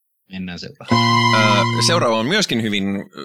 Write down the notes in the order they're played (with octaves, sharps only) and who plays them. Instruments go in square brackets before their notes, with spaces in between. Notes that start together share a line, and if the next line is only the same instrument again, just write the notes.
[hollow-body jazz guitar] A#2 [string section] B5 C6